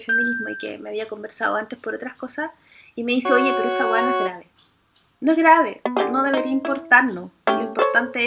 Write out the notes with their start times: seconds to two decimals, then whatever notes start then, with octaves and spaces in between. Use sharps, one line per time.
0.09 G6
3.25 F#4 C#5
5.85 B3
5.97 D3 G4 G#4
6.34 D#4 C5
6.65 E4
7.47 A3 C#4 G4
7.79 A4 C5 C#5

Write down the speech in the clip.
feminismo y que me había conversado antes por otras cosas, y me dice, oye, pero esa weá no es grave. No es grave, no debería importarnos. Lo importante